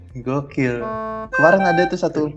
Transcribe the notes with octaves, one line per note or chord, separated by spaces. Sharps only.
A3
C5
G5